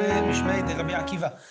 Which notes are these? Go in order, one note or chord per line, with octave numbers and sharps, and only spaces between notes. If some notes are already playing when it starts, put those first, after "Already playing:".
Already playing: G#3
E2
B2
C#4
D#2
C#4
C#4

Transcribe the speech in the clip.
משמי דרבי עקיבא.